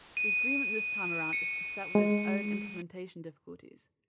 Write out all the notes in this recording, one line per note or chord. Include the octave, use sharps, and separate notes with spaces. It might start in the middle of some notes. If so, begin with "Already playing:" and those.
D#7
C#7
G#3